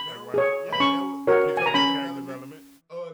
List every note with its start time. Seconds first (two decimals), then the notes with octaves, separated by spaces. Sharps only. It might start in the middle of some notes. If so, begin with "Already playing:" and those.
Already playing: B5
0.34 G#4 C#5
0.73 B5
0.80 C#4 C#6
1.27 F#4 A#4 C#5
1.57 G#5
1.66 A#5
1.74 C#4 B5